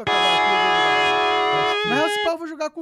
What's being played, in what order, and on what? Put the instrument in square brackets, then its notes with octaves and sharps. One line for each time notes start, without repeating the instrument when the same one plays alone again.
[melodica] E4 F#4 D5 [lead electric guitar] G#4